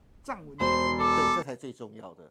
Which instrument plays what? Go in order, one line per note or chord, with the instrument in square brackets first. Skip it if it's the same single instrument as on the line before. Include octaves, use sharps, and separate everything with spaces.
[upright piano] E1 [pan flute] C5 [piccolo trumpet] C6
[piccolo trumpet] A4 [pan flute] D6